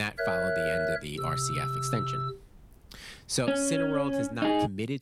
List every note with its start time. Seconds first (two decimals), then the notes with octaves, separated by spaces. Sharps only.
0.18 A#4 C#5 E5 F#6
1.18 C3 E6
3.48 C#4
4.42 D#4 G#4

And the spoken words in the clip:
that followed the end of the RCF extension. So Cineworld has not committed